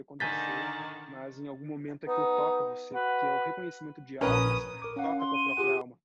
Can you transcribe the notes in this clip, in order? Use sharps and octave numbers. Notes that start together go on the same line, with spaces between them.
D3 D#3 G#5 G6 A6 B6
B3 D#4
F#4 B4
A#1 C#4 A#4 B4 D#6
A#4 D6
C#4 F5 F#5
C6
D#7
F4 G4 G#4 F#5